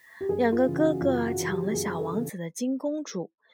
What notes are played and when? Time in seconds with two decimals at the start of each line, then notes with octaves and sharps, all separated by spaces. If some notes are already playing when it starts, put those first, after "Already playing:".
0.21 G4
0.29 F#2 G#4
0.52 F4
0.65 C#3 E3
0.77 F#4
1.01 F#2 F4
1.26 F#4
1.37 C#3 E3
1.49 G4
1.73 F#2 G#4
1.98 A4
2.11 C#3 E3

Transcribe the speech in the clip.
两个哥哥抢了小王子的金公主、